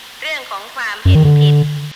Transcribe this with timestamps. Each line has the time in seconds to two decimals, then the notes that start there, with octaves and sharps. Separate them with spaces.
1.05 F#2
1.15 D#3
1.25 D3